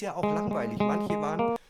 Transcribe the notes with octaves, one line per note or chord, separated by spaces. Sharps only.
G#3
G#3
G#3
G#3
A#3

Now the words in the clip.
ja auch langweilig. Manche waren